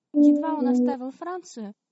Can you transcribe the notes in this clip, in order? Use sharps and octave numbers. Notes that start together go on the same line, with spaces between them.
D4
B3